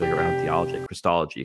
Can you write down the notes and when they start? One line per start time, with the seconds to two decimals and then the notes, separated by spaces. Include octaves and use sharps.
0.02 F1 G4
0.19 G4
0.27 C3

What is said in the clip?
like around theology, Christology,